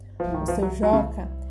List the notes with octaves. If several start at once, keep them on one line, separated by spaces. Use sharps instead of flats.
F3
D#3
F3
F#3
F#3
C#3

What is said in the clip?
O seu Joca